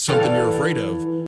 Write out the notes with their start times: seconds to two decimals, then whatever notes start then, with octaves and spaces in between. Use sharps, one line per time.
0.08 E3 A4 F5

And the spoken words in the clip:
something you're afraid of,